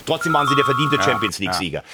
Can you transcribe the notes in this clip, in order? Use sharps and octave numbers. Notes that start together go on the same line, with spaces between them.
F6
E6
D#6
C#6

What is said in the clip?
Trotzdem waren sie der verdiente Champions League-Sieger.